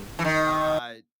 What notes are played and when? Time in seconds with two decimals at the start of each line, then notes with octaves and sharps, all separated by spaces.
0.19 E3
0.25 D#3